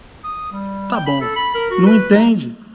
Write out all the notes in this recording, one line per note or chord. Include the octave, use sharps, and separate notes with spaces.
D#6
G3
G5
B5
A4
B5
A#4
F#4
B4
D#4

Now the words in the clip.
Tá bom, não entende.